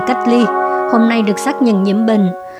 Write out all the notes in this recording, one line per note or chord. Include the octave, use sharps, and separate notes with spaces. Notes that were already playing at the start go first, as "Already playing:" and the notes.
Already playing: G#3 F#4 D#5 F#5
C#4 F#4 D#5 F#5
G#3 C#4 F#4 A#4
F#4 C#5 F#5